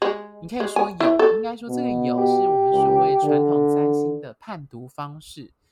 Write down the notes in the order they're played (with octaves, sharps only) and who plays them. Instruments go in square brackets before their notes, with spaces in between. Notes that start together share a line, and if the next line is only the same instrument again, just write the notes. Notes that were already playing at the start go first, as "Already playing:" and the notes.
[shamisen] G#3
G#3
G#5
E4
A4
[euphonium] B2
[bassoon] G4
[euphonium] C#2
D3